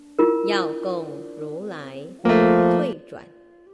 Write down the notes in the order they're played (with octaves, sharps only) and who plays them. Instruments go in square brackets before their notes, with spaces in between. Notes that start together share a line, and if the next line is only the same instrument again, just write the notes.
[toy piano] E4 F4 A#4
[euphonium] F3 [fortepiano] A3 A#3